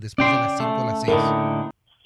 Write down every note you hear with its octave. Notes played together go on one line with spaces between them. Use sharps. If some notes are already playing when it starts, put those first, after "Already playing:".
C#4 D5 G5 C6
A3
A2 D3 D#4 A#4